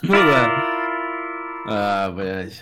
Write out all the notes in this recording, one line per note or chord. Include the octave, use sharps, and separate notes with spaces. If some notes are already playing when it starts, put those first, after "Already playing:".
E4 F4 A#4 D5